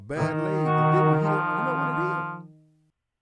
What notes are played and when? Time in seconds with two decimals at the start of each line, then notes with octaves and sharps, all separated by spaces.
0.18 D#3
0.65 F#4
1.24 F3